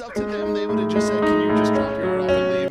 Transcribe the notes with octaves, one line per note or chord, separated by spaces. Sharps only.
G#3
D#4
A2
G#3
D#4
A2
C#4
F#3
C#4